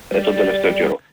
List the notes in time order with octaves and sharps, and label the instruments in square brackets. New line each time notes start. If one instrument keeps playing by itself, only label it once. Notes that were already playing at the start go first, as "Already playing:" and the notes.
[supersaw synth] G3 [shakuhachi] D5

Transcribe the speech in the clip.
τον τελευταίο καιρό.